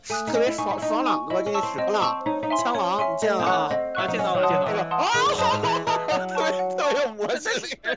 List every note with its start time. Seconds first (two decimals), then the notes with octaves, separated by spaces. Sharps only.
0.10 A3 G#5 D#6 F#6
0.27 D#4
0.34 C#4 D#5
0.47 E4
0.58 D#4 G#5 C#6
0.71 D#4
0.78 E4
0.82 D#4 D#5
1.06 G#5 C#6
1.30 E4 D#5
1.46 C#4
1.54 A5 C#6 E6
1.63 C4
1.78 C4 D#5
2.02 C4 A5 C#6 E6
2.26 D#4 C#5
2.43 D#4
2.50 E5 G#5 C6
2.59 E4
2.75 C#4 C#5
2.98 C#4 E5 G#5 C6
3.22 A3 D#5
3.40 C4
3.47 C#4 F#5 C#6 F#6
3.71 C4 D#5
3.95 E4 F#5 C#6 F#6
4.08 D#4
4.18 C#4 D#5
4.35 F#3
4.43 F#5 A5 C6 D#6
4.51 F#3
4.66 E3 D#5
4.91 F#5 A5 C6 D#6
5.14 D#3 G#4
5.26 E2
5.38 F#2 D#5 A5 D#6
5.51 G#2
5.63 E3 G#4
5.87 E3 D#5 A5 D#6
6.11 F#3 F#5
6.35 A5 C#6
6.59 F#5
6.83 A5 C#6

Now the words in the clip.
特别爽爽朗哥，就那屎壳郎枪狼，你见到了吗？啊，见到了，见到了。那个啊，特别特别有魔性。